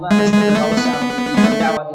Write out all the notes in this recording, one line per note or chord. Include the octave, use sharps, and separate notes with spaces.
G#3
G#3
A3
B3
G#3
A3